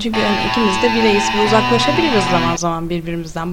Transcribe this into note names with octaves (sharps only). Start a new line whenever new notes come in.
A2
A2
B2
B2
A2
B2
B2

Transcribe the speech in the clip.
Çünkü hani ikimiz de bireyiz ve uzaklaşabiliriz zaman zaman birbirimizden.